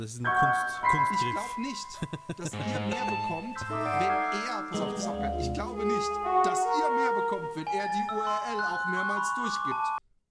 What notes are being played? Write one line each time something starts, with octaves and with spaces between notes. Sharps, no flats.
F#5 C#6 E6 G6 G#6
B5 C6 B6 C7
G#2
A5
C6 E6 G6 B6
D#4 A4 E5 C6 D6 D#6
D5 F#5 G6 C7 D7
D#4 D6 E6 F6 G#6 C7
G#3 B3 D#4
G#3
D5 F5
D2
F4
G#4
F#4
A#4
G#5
A6
E6
C6
F#6
C#6
B5
D6
A5